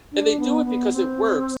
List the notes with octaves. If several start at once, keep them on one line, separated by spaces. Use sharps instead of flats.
D4
B3
B3
C4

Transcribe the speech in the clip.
and they do it because it works.